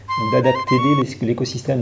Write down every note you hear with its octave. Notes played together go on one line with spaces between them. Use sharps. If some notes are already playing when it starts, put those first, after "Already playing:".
C6
A#5
C6
C6
C#6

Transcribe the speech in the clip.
ou d'adapter l'écosystème